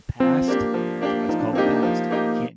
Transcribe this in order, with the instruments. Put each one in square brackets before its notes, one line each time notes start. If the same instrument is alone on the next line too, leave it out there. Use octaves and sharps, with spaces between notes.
[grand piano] F3 [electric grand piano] C4
[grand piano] A#3 D4 G4
F3
A#3 D4 G4
[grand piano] F3 [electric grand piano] D#4
[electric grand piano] D4
[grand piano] A#3 D#4 G4 [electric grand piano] C4
[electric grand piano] D4
[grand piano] F3
A#3 D#4 G4